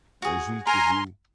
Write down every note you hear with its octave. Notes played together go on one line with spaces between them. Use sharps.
F#4 G#4
A#4 G#5 A#5 C6